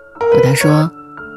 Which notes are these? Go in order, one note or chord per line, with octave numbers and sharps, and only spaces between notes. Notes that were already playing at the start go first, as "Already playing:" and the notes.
A#4
B4
C#5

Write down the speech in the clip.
和他说